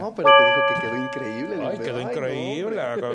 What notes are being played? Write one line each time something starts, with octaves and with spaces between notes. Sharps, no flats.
C#5 A5 D6 G#6 D7 F#7